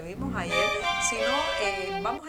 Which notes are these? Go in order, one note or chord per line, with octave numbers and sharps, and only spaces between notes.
B1 F#2
G#4 D5 D#5 D6
F5 G5 C6 D6
C#5 E5 B5 D6 G6
G4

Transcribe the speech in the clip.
vimos ayer, sino eh, vamos